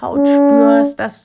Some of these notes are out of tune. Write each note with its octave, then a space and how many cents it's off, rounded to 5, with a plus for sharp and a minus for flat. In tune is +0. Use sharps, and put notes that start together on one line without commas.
C#4 +40